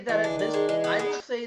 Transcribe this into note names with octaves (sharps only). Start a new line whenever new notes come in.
E3 G#3
D4
D#3 D4
G#3
E3 G#3
B3
G#3